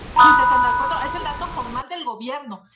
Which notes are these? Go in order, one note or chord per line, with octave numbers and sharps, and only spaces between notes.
A#5 B5 D#6 F#6